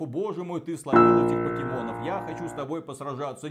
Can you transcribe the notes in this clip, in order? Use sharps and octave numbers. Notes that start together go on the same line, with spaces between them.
A#1 E6